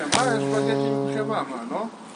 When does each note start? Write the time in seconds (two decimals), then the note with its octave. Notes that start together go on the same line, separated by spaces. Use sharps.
0.18 C#3